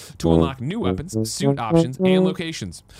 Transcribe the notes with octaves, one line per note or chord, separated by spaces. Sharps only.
E2
F#2
A2
C#3
E3
F#3